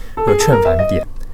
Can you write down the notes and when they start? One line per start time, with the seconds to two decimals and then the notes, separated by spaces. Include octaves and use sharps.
0.17 A4
0.27 G#4
0.40 A4
0.52 A#4
0.65 E5
0.79 D#5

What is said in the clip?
有劝返点